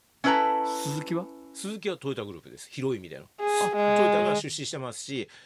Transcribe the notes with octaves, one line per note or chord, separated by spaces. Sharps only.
C#4 E4 A4 B4 A5 A#5
G#4
G#3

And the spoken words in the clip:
はい、鈴木は？鈴木はトヨタグループです。広い意味での。あトヨタが出資してますし、